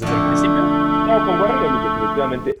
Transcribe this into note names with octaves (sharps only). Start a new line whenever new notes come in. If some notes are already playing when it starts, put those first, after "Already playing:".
F2 D3 A3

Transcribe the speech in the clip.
¿Desde el principio? No, con Warren Ellis, definitivamente.